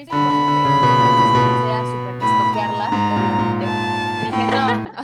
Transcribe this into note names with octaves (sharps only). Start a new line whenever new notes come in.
D3 B5
D3
D3
C#3
B2
A#2
A2
B2
A2 B5
A#5
G#2
A#2
A#2
A5
A2 G5
A2